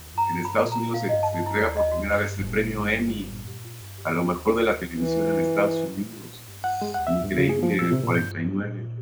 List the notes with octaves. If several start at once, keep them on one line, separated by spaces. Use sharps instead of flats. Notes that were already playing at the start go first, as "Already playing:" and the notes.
A#5
B5
A#5
F5
D#5
A5
E4
D5
D#5
F#4
G1
E3
F#5
G#3
F#5
E5
G2
C#3
G#4
F3
E6
C3
A#2
G6